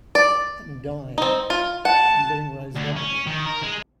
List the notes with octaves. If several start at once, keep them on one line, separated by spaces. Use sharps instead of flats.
D5
C4 D#4
F4
F#5 A5
D2
C#4
D#3
A#4
G#3